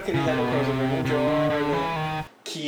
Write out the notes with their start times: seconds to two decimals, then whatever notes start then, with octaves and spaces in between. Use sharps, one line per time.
0.14 C#3
0.27 C3
0.39 B2
0.52 C3
1.05 C3
1.27 D3
1.50 D3
1.73 E3
1.96 D#3